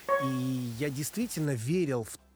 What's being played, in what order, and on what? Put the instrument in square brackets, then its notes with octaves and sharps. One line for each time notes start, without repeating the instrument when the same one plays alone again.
[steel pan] C#5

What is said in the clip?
и я действительно верил в